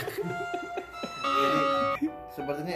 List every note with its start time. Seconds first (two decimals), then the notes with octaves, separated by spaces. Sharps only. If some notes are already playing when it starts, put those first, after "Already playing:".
0.22 F5
0.94 E6
1.24 C#4 D6 D#6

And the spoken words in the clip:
Jadi sepertinya